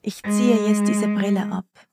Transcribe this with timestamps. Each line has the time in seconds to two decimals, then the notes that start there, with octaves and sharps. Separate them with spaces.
0.22 G#3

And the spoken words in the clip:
ich ziehe jetzt diese Brille ab,